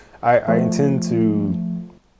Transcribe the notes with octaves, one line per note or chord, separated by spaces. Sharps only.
F3 A3